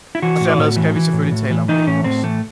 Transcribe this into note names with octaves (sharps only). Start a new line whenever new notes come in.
E4
E3 F#4
A2
A2
E3
E3
A2
A2
E3
E3 D#4
A2 C#4
A2 C4
E3 A3